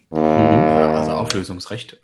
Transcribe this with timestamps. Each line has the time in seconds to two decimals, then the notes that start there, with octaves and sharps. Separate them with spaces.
0.13 D#2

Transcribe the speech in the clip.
Mhm. äh, also Auflösungsrecht.